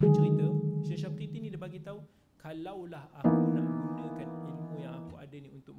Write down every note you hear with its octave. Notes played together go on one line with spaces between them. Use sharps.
D3 D#3 F#3 G#3 G#4
E3 A#3 B3 D#4